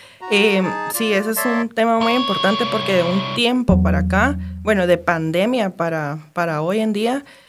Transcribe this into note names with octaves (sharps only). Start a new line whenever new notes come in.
F#4 A#5
D#4 G#4 A5
F4 D5
C#5 D5 E5 A5 C6
C2 C#5
E2 F#3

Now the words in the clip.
Eh, sí, ese es un tema muy importante porque de un tiempo para acá, bueno, de pandemia para, para hoy en día,